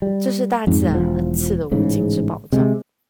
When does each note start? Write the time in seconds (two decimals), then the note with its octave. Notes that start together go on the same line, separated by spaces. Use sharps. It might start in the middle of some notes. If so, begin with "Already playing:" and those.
0.02 G3
0.67 F2 G#2
0.90 E1 F3
1.71 A1 G#2 C#3
2.52 C3 G#3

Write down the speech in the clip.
这是大自然恩赐的无尽之宝藏。